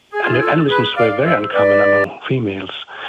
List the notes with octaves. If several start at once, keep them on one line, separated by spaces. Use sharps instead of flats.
G#4
F4
E4 G#4
F4 A4
G#4 B4
D5 F5
C5 E5
B4 D5